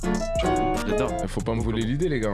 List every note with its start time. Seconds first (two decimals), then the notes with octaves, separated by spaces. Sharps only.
0.03 C#3 F#3 A3 D4 F4
0.20 E5
0.42 G2 D#3 F4 F#4 C#5 F#5
0.74 A#3 A#4 D5
0.89 G#4 D#5
1.05 F2 E4 F5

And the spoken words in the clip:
J'avoue. J'adore. Faut pas me voler l'idée, les gars.